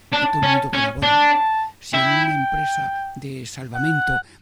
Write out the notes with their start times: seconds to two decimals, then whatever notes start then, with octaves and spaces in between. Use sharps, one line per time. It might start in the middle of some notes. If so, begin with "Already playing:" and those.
0.13 D4 A5
0.43 C#4
0.73 C#4
1.03 D4 A5
1.94 E4 G5
3.75 F#5